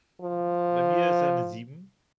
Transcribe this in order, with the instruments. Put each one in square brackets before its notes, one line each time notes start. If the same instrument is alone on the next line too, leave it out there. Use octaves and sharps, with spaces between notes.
[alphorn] F3